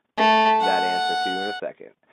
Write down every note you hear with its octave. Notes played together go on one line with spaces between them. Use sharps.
A3
F#5